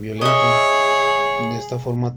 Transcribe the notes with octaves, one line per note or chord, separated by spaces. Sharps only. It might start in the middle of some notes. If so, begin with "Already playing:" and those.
G#4 C#5 D#5 E5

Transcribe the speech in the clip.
violenta, de esta forma